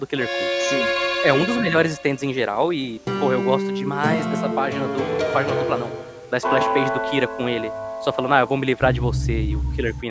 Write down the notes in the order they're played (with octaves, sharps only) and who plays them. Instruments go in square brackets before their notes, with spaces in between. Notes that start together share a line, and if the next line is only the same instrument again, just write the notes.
[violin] F4 C#5
[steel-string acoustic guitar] G3
F3 A3
[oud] C#3
D#2 D3 E3
A#4 D#5
C3
F2 C3 B3
[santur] A3 C4 B4 C#5
[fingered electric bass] F1 C2 B2 D3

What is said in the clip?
do Killer Queen. Sim. É um dos melhores stands em geral e, porra, eu gosto demais dessa página dupla. Página dupla, não. Da splash page do Kira com ele. Só falando, ah, eu vou me livrar de você. E o Killer Queen